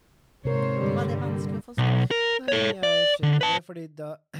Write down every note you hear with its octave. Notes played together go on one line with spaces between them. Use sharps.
G#2 C3 A#4 C5 C#5
G2 D3 G3
A#3
B1
A#4
A4 C#5
D5
D3
B4 A5